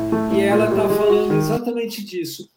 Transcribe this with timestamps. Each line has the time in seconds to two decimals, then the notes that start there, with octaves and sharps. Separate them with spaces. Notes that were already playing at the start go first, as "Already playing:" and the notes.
Already playing: A2
0.12 A3
0.32 A2
0.51 A#2
0.71 G3
0.90 G#3
1.10 F#4
1.30 D#3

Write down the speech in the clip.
e ela está falando exatamente disso.